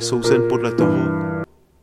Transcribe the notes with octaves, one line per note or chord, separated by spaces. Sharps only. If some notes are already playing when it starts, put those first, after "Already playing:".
Already playing: A#2
A#2 A#4
G2 E3